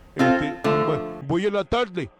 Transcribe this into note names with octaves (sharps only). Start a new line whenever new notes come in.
C4 F4 A4
D3 F3 A3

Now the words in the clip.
este, voy a la tarde.